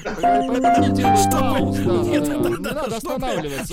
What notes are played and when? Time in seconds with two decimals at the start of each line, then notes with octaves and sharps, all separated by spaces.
0.23 C4 F5
0.50 C4
0.64 F5
0.77 G2
1.04 G2 G5
1.31 C4
1.59 G2
1.86 A#2
2.12 D4
2.39 A#2